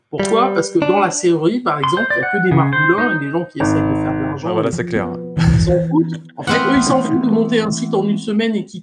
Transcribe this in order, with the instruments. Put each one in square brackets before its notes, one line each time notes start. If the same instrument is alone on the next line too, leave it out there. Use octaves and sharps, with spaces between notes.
[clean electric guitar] G3
D4
[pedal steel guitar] C6
C5
D5
F#5
C#3
C5
D#4
[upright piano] G#1
[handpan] F3
B3
E3
[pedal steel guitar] E3 A3 F6 [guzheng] B3 C4 F#5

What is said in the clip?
Pourquoi? Parce que dans la serrurerie, par exemple, il y a que des margoulins et des gens qui essayent de faire de l'argent. Ah, voilà, c'est clair. Ils s'en foutent. En fait, eux, ils s'en foutent de monter un site en une semaine et qui